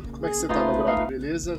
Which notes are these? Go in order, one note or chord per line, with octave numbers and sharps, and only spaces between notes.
G#4
A3 D#4 F4 B4 C5
D#4 F5